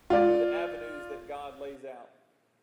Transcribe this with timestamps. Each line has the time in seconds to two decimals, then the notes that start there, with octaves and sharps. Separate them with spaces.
0.10 F4 D5